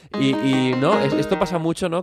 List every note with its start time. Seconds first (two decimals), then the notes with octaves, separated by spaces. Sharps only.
0.14 G#3
0.33 D#4
0.53 D#3
0.73 C4
0.92 G#3 G#4 A#4
1.12 D#4
1.32 D#3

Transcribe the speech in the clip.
Y, y, ¿no? Es, esto pasa mucho, ¿no?